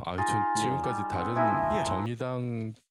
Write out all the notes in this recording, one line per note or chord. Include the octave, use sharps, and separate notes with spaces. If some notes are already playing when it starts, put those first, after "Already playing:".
D#4 F4 G#4
G3
B3 C4 F#5
E3 F3 D#4 E4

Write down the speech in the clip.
아, 아유, 전 지금까지 다른 예. 정의당